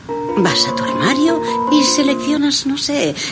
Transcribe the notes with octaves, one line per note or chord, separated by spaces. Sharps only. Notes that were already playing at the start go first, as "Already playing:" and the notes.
D4 A#4 A#5
F4 B4 B5
A#3 C#5 C#6
B5
A#3 C5 C6
D4 C5 C6
F4
A#3 A#4 A#5
A#3 B4 B5
D4 C5 C6
F4
A#3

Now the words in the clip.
Vas a tu armario y seleccionas, no sé,